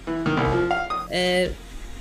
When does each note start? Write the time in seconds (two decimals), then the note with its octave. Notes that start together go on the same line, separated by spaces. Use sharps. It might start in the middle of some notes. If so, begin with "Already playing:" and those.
0.07 E3
0.26 D#3
0.37 C2
0.52 F3
0.71 F5
0.90 D#6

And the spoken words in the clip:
E,